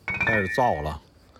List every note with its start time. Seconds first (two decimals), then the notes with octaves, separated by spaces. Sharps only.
0.08 C#7
0.14 D#7
0.21 D7
0.27 A6
0.33 A#6